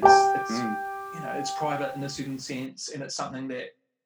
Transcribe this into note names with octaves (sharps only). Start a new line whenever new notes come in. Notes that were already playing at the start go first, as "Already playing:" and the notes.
G4 G5